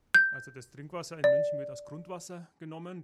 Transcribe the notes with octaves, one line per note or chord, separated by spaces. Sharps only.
G6
D5